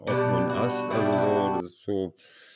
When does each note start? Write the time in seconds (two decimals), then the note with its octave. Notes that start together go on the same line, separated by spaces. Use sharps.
0.07 B2 G3 D4 D5
0.50 F#4
0.90 B2 G3 D4 E4
1.13 E4
1.18 F#4